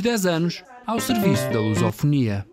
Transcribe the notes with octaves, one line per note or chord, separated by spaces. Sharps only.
C4
F4
G3
C3
A#4
F3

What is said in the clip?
10 anos ao serviço da lusofonia.